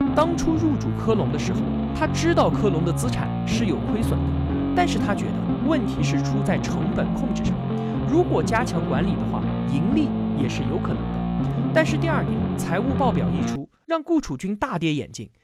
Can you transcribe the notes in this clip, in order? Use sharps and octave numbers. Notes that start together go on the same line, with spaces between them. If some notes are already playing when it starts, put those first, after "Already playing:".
C#4
F1 D#2 C#3 C4
A1 A2
C2 A#2
F#3
C#2 C#3 A3
F#1 F#2 C#3
C#2 C#3 C4
A#1 A#2
C2 A#2 A3
C4
F1 D#2 C#3
F#1 F#2 C#3
A#1 A2 C4
C2 C3 C4
A#3
C4
C4
C#2 C#3 A#3
C#4
C4
C2 A#2 F#3
F3
D#3
F3
A1 A2
F1 F2 C3 F#3
A3
C#2 C3
A#1 A2 F#3
F3
F3
A#1 A2
A#1 A#2
A#1 A2 A3
A1 A2
A#1 A#2
F1 D#2 C#3 C4
A#3
C4
C4
C#2 C#3 A3
F#3
A3
F1 F2 C#3 F#3
F#1 F2 C3
A#2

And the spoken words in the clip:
当初入主科隆的时候，他知道科隆的资产是有亏损的，但是他觉得问题是出在成本控制上。如果加强管理的话，盈利也是有可能的。但是第二年财务报表一出，让顾楚军大跌眼镜。